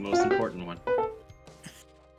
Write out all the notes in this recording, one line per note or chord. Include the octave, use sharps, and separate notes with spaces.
F4
F#4
G4
B4
A4